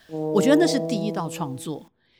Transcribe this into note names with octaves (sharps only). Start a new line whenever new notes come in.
D#3
E3